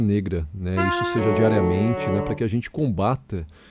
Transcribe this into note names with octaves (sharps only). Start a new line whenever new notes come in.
F4
D#3 F#3 A3 A4
D3